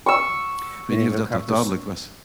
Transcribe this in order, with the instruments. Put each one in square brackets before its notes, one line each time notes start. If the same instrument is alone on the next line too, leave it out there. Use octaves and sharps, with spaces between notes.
[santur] C#6 E6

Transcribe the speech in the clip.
Ik weet niet of dat, dat duidelijk was.